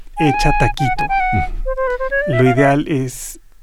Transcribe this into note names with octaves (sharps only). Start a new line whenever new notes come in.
G#5
G5
G#5
G5
F#5
G#5
G5
F#5
C5
C5
B4
C5
C#5
D5
E5
F5
E5